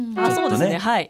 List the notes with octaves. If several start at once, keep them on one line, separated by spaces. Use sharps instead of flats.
F#4